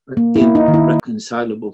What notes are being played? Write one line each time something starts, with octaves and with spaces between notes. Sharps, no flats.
A#3
E4
A#3
D#4
D#3
E4